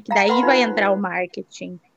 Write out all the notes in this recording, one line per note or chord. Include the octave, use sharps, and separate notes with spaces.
F5 A#5
B4 F#5 B5 C6
D#4 F4 C5